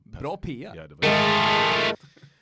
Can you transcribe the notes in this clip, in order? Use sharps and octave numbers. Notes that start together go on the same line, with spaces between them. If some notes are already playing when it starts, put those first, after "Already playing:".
G#2 D#3 A3 F4 G#4 A5